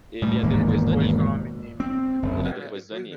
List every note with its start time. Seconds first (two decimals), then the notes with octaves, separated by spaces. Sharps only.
0.22 A2 G3
0.43 E1 G#2 D#3 A#3
1.80 C4
2.22 F#1